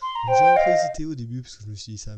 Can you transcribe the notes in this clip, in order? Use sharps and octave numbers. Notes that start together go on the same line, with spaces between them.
C6
A#5
C5 G5
D#5 F5